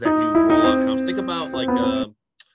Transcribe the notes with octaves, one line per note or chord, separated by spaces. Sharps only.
D#4
E4
D#4
C4
C4
B3
C4